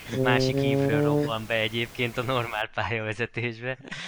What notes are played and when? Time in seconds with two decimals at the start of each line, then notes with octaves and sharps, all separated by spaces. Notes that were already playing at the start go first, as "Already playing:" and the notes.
0.14 C3
0.53 C#3
0.91 D3